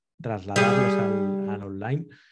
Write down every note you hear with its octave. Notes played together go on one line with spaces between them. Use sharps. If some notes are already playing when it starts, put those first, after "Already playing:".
G3 G#4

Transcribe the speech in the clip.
trasladarlos al, al online,